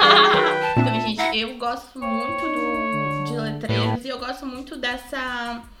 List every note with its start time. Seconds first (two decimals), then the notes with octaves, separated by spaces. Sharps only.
0.02 E3 G3 G#4
0.34 D#3 F#3 B4 G5
0.62 A5
0.76 A#2 C4 D4 E5
1.18 E4 E5 F#5 A#5
2.02 A#3 C5 C#5 G5
2.44 D4 D#4
2.93 D3
3.69 A2 A#3 B4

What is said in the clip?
então, gente, eu gosto muito do, de letreiros e eu gosto muito dessa